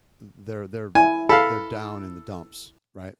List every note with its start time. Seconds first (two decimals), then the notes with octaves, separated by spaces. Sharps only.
0.95 E4 G#5
1.29 A4 F5 B5